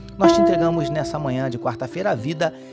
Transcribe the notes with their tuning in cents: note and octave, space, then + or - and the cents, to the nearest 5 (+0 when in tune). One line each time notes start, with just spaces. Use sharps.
E4 +40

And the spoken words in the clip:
Nós te entregamos nessa manhã de quarta-feira a vida